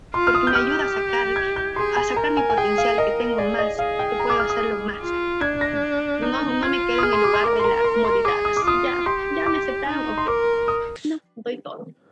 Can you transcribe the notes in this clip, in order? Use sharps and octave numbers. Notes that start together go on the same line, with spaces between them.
F4 C6
F6
D#6
G6
G4 F6
G#6
G6
G#4 C6
G#5
A#4 A#5
G#5
G#5
G#4 G5
F5
A#4 D#5
G#4 D5
D#5
G#4 F5
G5
A#5
D6
F6
D#6
F4
D4 G#6
A#6
D#4
F4 G#6
D#6
G#4 F6
C6
D6
C6
A#4 D6
C6
A#5
C6
C6
G#4 D6
D#6
D6
F4 D#6
G4 C6
D6
D#4
C6
A#4 D6
D#6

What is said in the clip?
porque me ayuda a sacar, a sacar mi potencial, que tengo más, que puedo hacerlo más. No, no me quedo en el lugar de la comodidad, así ya, ya me aceptaron, ok. No, doy todo.